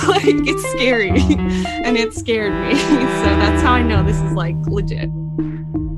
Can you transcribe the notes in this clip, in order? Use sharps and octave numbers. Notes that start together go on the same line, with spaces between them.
D4
G4
C5
F5
F#2
F#3
F5
A4
E3 G3